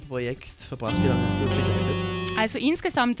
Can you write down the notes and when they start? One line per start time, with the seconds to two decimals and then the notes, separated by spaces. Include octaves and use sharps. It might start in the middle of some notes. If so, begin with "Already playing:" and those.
0.88 G1 F3 G3 D4
1.46 F#4 C#5